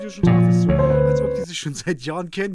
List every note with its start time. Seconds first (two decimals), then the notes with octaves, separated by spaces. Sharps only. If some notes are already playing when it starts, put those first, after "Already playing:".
Already playing: C#5
0.23 A#2 F3
0.69 D2 C#5
0.79 C5
0.90 B4